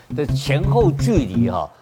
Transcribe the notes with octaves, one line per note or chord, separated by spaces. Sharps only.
B2
C3
C#3
C#3
C#3
C3
B2
A#2